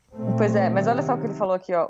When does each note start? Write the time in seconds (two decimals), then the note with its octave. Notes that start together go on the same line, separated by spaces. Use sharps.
0.14 A#2 A3 C4
0.71 C3 D#3 F#3